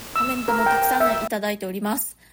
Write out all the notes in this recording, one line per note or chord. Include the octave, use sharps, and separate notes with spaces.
E6
A#4
G5
E5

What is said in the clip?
コメントもたくさんいただいております。